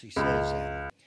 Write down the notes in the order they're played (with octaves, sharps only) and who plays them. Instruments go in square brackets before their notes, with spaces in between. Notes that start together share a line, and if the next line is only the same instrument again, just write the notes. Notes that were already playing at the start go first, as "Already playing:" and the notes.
[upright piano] C#2